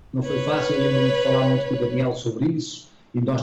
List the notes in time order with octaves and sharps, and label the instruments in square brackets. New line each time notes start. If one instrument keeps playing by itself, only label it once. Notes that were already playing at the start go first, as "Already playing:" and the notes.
[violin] B4 C#5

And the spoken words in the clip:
Não foi fácil, eu lembro-me de falar muito com o Daniel sobre isso, e nós